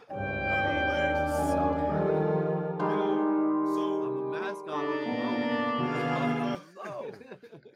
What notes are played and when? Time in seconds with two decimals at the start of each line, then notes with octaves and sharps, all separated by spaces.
0.11 G#1 C#2 G2 C#5 G5
0.62 D#2 D4
1.38 F#2 G#5
1.89 D#3 F3 G3 G4 A4
2.79 D#3 G3 G#3 C6
4.72 D4 D#4 A4 A5
5.06 A#2 A#3 B3 A#4
5.78 C3 D#3 B3 F#4 G#4 F5